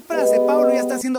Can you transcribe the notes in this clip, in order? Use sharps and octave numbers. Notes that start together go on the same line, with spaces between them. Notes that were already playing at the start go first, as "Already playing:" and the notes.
G#3 B3 G4 B4 D#5